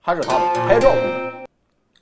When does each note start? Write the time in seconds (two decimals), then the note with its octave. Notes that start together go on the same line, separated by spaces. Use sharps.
0.22 D#4
0.30 F3 F4
0.55 A#2
0.81 C4 D#4